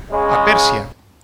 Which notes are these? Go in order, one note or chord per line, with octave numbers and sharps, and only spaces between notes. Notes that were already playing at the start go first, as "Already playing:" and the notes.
C#3 G#3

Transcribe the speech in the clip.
a Persia.